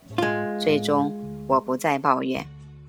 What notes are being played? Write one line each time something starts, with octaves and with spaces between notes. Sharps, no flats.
G#3 F4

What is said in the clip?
最终，我不再抱怨，